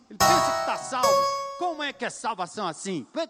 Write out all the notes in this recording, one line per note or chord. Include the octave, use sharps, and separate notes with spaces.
E4 F#4 D#5 G5 A#5
C#5